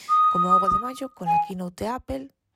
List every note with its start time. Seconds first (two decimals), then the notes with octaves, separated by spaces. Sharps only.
0.09 D#6
1.26 G#5